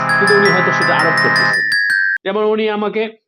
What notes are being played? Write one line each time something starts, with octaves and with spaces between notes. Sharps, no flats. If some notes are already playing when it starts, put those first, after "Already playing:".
Already playing: C3 E3 G#3 C4
G#6
A6
B6
A6
A#6
A#6
A6
A6
G#6
G6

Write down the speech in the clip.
কিন্তু উনি হয়তো সেটা আরোপ করতেছেন। যেমন উনি আমাকে